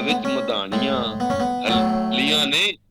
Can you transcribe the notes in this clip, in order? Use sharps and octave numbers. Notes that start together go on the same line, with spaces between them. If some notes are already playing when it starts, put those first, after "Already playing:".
Already playing: A2 G#3
B3
C#4
A2 G#3
B3
C#4
B3
A2 F#3 A3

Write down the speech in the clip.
ਵਿੱਚ ਮਧਾਣੀਆਂ ਹਲੀਆਂ ਨੇ